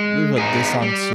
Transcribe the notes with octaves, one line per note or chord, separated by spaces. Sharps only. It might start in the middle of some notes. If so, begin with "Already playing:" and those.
Already playing: G#3
B3 D#4 G#4
G3